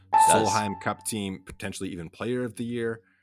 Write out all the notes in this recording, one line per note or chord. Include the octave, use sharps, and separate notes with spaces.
G#5 A5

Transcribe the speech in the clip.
Does. Solheim Cup team, potentially even Player of the Year.